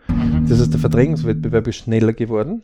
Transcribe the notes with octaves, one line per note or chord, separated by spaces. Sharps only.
D#2 C#4